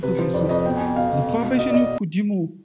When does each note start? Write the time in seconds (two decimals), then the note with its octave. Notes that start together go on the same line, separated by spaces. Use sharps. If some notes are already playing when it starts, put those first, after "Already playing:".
0.03 C3 B4
0.19 F3 C5
0.34 F2 D5
0.49 F2 D#5
0.66 B2 G5
0.77 B2 G#5
0.87 G5
0.96 B2 F5
1.12 B2
1.27 B2
1.43 B2
1.59 B2 D#5
1.70 D5
1.74 B2 D#5